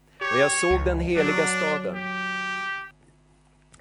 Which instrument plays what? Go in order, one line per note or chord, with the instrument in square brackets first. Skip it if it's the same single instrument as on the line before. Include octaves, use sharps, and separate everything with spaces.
[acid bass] G4 [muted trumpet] C#5
[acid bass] C#2
[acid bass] F#3 [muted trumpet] D4
[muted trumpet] G4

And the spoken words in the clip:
Och jag såg den heliga staden,